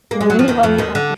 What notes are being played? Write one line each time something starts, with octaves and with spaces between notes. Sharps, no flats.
A#3
G#3
F#3
F3
D#2 D#3
F2 F3
D#2 D#3
D3